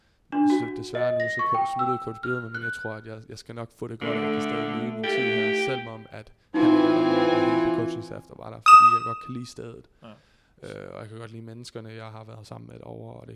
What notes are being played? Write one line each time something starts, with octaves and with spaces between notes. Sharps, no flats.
D4
F#4
D#5
A#6
C#6
G5
E6
F6
F#6
D3 A3
G4
E3 C4 D#4 F4 G#5
D#6 E7